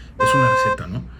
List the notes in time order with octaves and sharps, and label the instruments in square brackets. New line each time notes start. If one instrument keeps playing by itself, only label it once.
[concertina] C5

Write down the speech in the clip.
es una receta, ¿no?